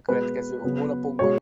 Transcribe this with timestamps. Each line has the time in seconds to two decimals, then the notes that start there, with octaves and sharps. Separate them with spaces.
0.08 B2 G#3 B3 B4
0.64 C#3 F#3 B3
1.19 B2 G#3 C#5